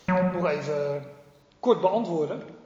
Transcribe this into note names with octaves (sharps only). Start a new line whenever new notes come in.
F#3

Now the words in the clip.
nog even kort beantwoorden.